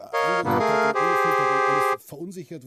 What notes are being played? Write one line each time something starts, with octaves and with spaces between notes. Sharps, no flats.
A#4 C#5 D#5 F5
G2 A#2 A#3 B3
A3 G#4 A#4 F5
G4 G#4 C5